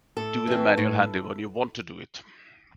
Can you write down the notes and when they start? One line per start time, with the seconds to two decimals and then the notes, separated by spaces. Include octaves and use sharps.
0.17 A2 A4
0.47 E3 C4
0.77 A2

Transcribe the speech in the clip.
do the manual handling when you want to do it.